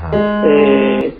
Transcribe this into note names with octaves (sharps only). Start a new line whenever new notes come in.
G#3
G#3